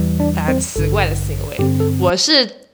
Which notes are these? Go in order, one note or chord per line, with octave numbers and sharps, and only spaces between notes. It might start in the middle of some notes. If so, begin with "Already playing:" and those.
Already playing: E2 E3 G3
D4 D5
C4 C5
A1 G2 D3 A4
G2 D3 C4 G4
A4